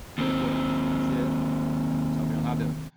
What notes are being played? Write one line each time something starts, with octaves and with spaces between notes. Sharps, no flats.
D#2 C4